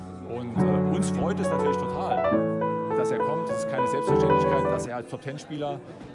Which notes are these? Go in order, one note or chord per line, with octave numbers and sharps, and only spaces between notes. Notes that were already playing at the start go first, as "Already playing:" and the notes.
Already playing: F#2
F#2 D3 F#3
C#5
B4
A4
B4
F#5
E5
D5
A2 E3 A3 C#5
B4
A4
B4
C#5
B4
E2 D3 G3 A4
C#5
B4
C#5
B4
D5